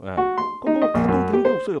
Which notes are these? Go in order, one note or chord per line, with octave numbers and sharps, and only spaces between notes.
F#4
C6
D#4
D#5
A#1
F#2
G4
C5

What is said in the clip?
예. 그뭐 가동 된 게 없어요.